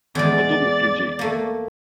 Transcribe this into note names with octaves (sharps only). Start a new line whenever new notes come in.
E2 G#3 D5 A6
A3 A#3